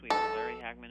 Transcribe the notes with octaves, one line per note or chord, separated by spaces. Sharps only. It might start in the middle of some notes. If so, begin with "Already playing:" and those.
A4